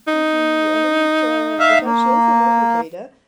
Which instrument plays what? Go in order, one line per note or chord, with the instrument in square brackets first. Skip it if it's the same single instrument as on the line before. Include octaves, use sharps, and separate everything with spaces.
[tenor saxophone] D#4
[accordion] E5 F5
A#3